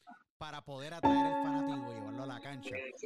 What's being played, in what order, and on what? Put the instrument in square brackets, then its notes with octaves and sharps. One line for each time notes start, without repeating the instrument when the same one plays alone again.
[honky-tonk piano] C#4 A5